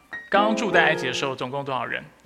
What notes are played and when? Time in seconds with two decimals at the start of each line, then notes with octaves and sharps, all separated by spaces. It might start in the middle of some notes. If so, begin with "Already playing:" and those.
0.13 A#6
0.34 G#3 C4 E4
0.72 F3 G#4 A#4 G#6 G7